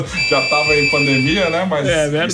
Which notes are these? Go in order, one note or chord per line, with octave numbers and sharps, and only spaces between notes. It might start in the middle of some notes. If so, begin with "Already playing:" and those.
D7 E7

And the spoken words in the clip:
Já estava em pandemia, né? Mas é verdade.